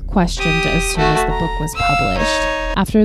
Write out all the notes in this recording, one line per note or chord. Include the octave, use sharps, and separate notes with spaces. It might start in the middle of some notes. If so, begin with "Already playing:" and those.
G4 D#6
A3 F#4
A#5
F5 E6
D#4 C#5